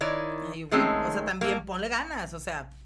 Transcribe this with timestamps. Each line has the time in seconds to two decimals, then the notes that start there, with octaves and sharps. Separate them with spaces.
0.01 D#3 E4 C#5 D5
0.71 D#3 G#3 A3 C4 C#4
1.41 A2 A#3